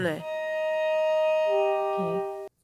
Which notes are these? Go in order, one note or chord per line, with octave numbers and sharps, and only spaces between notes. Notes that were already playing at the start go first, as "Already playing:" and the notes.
D#5 A#5
G4